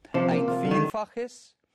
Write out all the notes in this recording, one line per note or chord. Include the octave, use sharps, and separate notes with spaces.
C3 F3
A#3
F4
D3
D#3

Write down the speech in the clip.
ein Vielfaches,